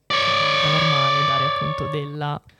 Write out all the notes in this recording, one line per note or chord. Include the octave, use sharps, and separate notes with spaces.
C#5 D5